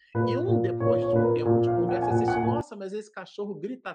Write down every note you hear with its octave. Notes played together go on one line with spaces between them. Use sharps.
A#2 B4
A#2
A#2 C#5
C#5
A#2 B4
A#4
A#2
F5
F3
F#5
G#5
A#2 F#5
F#5
G#5
A#2 G#5